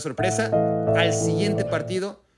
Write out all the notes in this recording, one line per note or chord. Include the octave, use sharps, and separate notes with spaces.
A2 E5 F#5
E3 A3 D#5 F5
A2 D5 E5
E3 A3
A#2 C5 D5